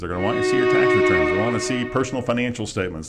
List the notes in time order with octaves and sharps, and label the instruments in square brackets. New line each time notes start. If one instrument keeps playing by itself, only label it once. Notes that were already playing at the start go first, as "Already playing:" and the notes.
[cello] D#4 F#4